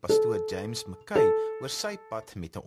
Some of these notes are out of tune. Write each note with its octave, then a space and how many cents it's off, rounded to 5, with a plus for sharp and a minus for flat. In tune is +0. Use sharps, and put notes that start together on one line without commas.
A4 -20
A4 -5